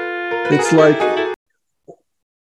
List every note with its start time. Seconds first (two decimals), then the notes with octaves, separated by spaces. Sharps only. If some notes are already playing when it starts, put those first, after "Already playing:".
Already playing: F4 A4 B4
0.31 A#4
0.45 B4
0.52 F#4
0.59 G#4 A#4
0.65 F4
0.78 E4 G4 A4
1.00 D#4 F#4 G#4
1.16 E4 A4